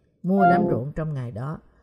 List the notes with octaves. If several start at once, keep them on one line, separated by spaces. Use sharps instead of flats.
C#2 C3 F3 F5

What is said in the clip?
mua đám ruộng trong ngày đó.